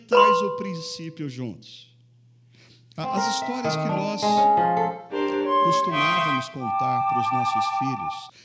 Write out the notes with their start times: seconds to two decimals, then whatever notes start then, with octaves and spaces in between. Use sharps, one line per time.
0.13 B4 B5 C6
3.03 C4
3.17 A#4
3.42 E5
3.64 D#3
3.89 D4
4.22 G#3
4.37 C#4
4.57 F3
4.77 A4
5.10 D4 G4 A#4 C5
5.43 C#5 C6
5.91 E5 F5 G5 C6 C#6 D#6
6.60 G5 A5 D6